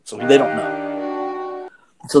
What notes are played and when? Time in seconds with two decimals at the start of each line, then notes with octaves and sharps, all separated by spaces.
0.20 D#3 G4 F5 F#6
0.63 D4 G5
1.00 F#4